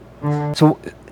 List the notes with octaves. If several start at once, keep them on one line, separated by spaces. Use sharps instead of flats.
D3